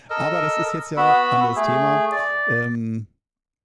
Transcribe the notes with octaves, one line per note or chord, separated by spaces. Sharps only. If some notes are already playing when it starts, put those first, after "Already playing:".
A4 A#4 D#5 E6
B3 F#4 B5 E6
A3 G#4
D5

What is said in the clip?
Aber das ist jetzt ja anderes Thema. Ähm,